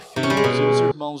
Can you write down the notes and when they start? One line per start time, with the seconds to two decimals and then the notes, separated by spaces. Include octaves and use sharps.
0.16 C3
0.23 C#4
0.30 G3
0.37 G#3
0.44 B2